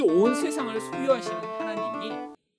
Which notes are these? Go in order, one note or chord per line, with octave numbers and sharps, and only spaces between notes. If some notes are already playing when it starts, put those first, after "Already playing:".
A3
D4
A4
C3
C3
F3
F3
A3
A3
E4
A3
D4
B3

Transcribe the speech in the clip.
온 세상을 소유하신 하나님이